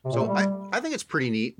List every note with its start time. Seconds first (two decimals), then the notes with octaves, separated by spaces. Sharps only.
0.05 C3
0.13 A#2
0.20 A3
0.28 G3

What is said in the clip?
So I, I think it's pretty neat.